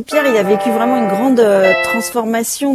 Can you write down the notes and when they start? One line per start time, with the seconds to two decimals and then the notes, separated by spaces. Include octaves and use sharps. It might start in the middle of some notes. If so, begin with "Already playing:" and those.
0.12 D#4 A4 F#5 A5
0.43 D3 E3 G3
1.64 F3 E5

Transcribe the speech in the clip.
que Pierre, il a vécu vraiment une grande euh, transformation